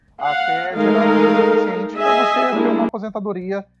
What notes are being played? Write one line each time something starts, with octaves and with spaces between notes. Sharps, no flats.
F5 F#5
G#3 A3 D#4 A4 A#4 F5
G#4 D#5 E5 G#5
G3 G#3 A#3 D4 E4